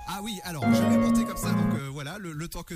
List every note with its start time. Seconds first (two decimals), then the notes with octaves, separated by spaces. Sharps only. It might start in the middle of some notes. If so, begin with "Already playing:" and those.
Already playing: G#5
0.62 G#2 D#3 A#3 F5
0.72 C#5
0.82 D#5
0.91 C#5
1.42 A#2 F3 G#3